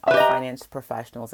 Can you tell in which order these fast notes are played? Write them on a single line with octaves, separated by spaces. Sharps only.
E5 B4 G4 D#5 A#5